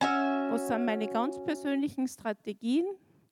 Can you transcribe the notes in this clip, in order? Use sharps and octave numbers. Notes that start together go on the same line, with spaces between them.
C#4 F#4 E5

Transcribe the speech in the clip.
Was sind meine ganz persönlichen Strategien